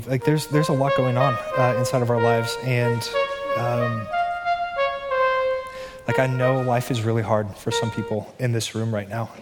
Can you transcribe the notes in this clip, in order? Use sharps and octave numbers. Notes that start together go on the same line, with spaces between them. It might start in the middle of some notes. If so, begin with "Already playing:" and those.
A#4
C5
C#5
D#5
C5
A#4
A#4
C#5
C#5
D#5
F5
F5
C#5
C5
A#4
D#5
A#4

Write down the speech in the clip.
Like there's there's a lot going on uh, inside of our lives, and um, like I know life is really hard for some people in this room right now,